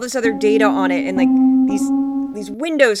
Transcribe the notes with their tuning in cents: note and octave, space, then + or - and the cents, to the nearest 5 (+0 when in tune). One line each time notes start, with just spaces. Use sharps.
C#4 -30
C4 +0
C#4 -20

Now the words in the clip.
this other data on it. And like these these windows